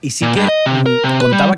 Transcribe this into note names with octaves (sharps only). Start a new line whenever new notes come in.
A#2
G2
D#5
C3
A#4
C3
B4
G3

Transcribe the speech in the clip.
y sí que mm, contaba